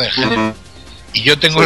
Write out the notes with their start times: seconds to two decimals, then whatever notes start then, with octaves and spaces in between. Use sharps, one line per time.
0.17 C3
0.23 A2
0.29 A#3
0.36 A2